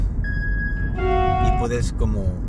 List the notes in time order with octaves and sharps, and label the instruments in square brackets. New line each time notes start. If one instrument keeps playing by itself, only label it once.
[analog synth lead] G#6
[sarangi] F#4 [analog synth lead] F5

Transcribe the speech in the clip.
Y puedes como,